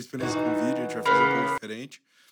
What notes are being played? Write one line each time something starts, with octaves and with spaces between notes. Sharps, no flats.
E3 D#4 F#4
C#3 A#3 B3 B5